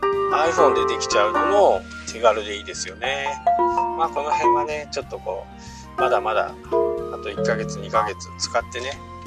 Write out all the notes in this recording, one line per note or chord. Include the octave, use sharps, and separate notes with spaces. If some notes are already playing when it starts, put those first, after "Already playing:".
G4 A#5
F#4
A3 C4 G4
F4
D4 G5 A#5 C#6
G5
A5
F5
F4
A#5
A5
A5
F4
F#4 F5 F#5 D#6 G6
F4 G#4 A#4 E5 B5
D#3 G3 A4 C#5
F#5 G#5 A#5 C#6 D6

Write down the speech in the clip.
iPhone でできちゃうのも 手軽でいいですよね。まあこの辺はね、ちょっとこう、まだまだ、あと1ヶ月2ヶ月使ってね、